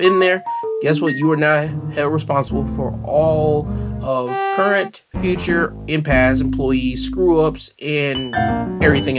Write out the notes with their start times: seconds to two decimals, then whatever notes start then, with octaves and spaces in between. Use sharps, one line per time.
0.05 C#6
0.20 F5
0.46 A#5
0.63 A4
0.85 D4
1.07 A#6
1.22 B5
1.63 E2 A2 D3 D#3
2.06 A2
2.46 F1 C#2 C3 E3 A3 C4
2.79 A2 F#3
3.13 F#1 B1 E2 G#2 F3 B3
3.63 C#2 A#2 G#3 A#3
4.28 G4
5.14 D#1 A1 F#3
5.35 E1 F2
5.48 G#1 F#3 B3 C#4
5.65 G#1
6.12 G#1 C4
8.15 F#7
8.33 F1 A2 F5 F#5 G6 A6
8.48 A#1 A#3
8.66 F#3
8.80 F#1 E2 G2 F3
8.94 G2 F#7